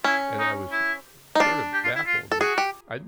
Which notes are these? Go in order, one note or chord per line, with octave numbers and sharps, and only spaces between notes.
C#4 E4
D#4
E4
D#4
D4 F4
G4
F4
E4
F4
A4
F#4 G#4
G4